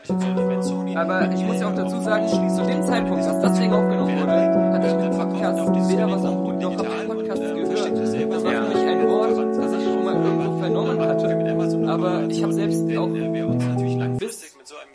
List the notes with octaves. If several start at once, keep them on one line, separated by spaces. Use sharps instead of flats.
F#3
B4
C#4
E4
F#3
B4
C#4
E4
F#3
B4
C#4
E4
F#3
B4
C#4
E4
F#3
B4
C#4
E4
F#3
B4
C#4
E4
A3
A3
C#4
F#4
A3
A3
C#4
F#4
A3
A3
C#4
F#4
E3
E3
A3
E4
E3
E3
A3
E4
E3
E3
A3
E4
B2
G4